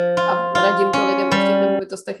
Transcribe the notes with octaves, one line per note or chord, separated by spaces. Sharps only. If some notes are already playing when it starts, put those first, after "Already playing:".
Already playing: F3
F4
F4
C#4
G3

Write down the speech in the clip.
a radím to lidem i v těch nemovitostech,